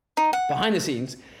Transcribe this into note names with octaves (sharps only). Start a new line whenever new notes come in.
D#4
F#5